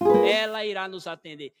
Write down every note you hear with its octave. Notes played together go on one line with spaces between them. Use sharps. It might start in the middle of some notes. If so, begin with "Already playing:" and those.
A#3 F4 G#4 B4